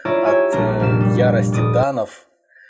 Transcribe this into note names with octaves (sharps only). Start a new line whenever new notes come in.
E4 F4 C#5 D5 E5 A#5
G4 C#5 G#5 E6
A#1 G3 A#3 D4 A#5
F1 A#2 F5 B6 E7
G3
D#1 D5 D#6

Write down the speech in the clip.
от э, ярости данов.